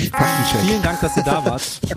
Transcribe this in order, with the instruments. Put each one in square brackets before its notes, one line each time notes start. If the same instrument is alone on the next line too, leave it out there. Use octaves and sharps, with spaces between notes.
[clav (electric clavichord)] C4 C#4 [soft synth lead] G#5